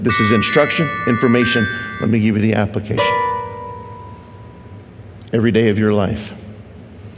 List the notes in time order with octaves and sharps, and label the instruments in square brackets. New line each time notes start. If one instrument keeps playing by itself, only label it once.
[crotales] D6 F#6 A#6 B6 C#7
A6 C7
G6
[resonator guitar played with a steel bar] A#4 B4 D5